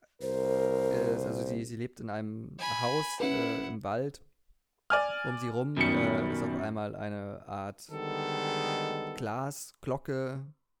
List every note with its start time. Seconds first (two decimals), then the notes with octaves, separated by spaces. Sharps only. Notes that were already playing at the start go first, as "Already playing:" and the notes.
0.22 C2 A#4 C5
2.59 G#5 B5
3.20 C#4 E4 B4 F#5
4.90 D5 G#5 F6
5.77 F#2 B2 D#3 G3 C#7
7.91 D3 D#3 G3 G#3 B3 A4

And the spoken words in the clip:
ist, also sie, sie lebt in einem Haus äh, im Wald. Um sie rum äh, ist auf einmal eine Art Glasglocke,